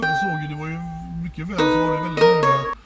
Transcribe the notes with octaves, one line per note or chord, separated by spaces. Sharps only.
G5
D#4 B4
A#4 D#5
C#5